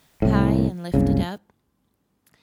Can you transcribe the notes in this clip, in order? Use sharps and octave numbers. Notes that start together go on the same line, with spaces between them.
C2 A2
F#1 C2 C#3